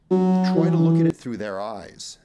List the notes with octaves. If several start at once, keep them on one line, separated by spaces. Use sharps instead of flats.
F#3
E3